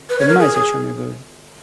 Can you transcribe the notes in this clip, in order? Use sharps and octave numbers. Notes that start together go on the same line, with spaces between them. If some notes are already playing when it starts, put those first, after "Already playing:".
B4
C#5
A#4
G#4
G#4